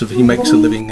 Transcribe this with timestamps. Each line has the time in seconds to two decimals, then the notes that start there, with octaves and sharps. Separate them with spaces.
0.13 F#4
0.21 A#3
0.28 G3
0.36 B3
0.44 D#4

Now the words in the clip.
of he makes a living